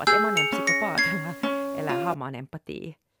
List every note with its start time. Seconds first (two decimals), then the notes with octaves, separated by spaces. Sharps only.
0.07 G#4 E6 G6
0.37 C#7 F7
0.52 C#4
0.67 A#6 C#7
0.98 C#4 G#6 C7
1.43 C#4
1.89 F4